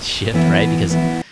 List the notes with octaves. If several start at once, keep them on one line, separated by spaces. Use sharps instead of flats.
E3 B3 E4
E3 B3 E4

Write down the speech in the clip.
shift, right? Because